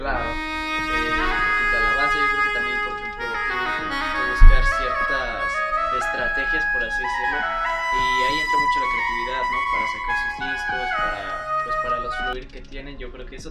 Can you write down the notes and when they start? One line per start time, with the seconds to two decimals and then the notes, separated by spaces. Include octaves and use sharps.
0.14 D#4
1.22 F#4
1.32 G#4
3.19 A#4
3.35 G#4
3.51 F#4
3.66 D#4
3.90 C#4
4.02 D#4
4.14 C#5
4.60 C#5
4.72 E5
4.84 D#5
4.95 C#5
5.08 C#5
5.38 C#5
5.54 D#5
5.72 D#5
5.78 E5
6.02 G#5
6.25 G#5
7.04 B5
7.14 A#5
7.23 G#5
7.33 F#5
7.42 E5
7.66 B5
8.83 C#6
8.99 A#5
9.07 B5
9.42 B5
9.53 C#6
9.66 C#6
9.77 B5
10.09 G#5
10.41 F#5
10.47 G#5
10.71 F#5
10.95 D#5
12.12 F#5